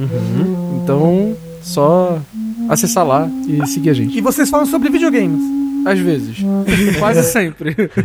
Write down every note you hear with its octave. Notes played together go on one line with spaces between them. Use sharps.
E3
F3
F#3
F3
E3
F3
F3
F#3
A3
A#3
A3
A#3
B3
C#4
C4
C#4
C#4
G3
E3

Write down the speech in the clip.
Uhum. Então, só acessar lá e seguir a gente. E vocês falam sobre videogames. Às vezes. Quase sempre.